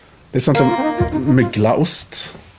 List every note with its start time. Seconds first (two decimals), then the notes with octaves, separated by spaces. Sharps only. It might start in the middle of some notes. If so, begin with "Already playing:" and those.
0.55 A#3 A#4
0.69 F4
0.77 C4
0.83 D#4
0.98 F4
1.12 D#4
1.26 D#4
1.40 F4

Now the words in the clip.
Litt sånn som mygla ost,